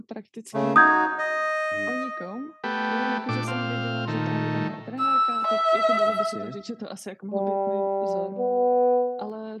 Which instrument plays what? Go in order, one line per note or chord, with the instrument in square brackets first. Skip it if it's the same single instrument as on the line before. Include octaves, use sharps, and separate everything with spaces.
[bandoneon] C#3 A3
[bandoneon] D#4 F#4 [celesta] D#6 G6 G#6
[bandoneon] D#5
[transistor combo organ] A3 B3 G4
[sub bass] A#2 [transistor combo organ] A3 D4 D6
[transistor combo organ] C4 F5
D#3 A3
[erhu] E6
E5
[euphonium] G3
B3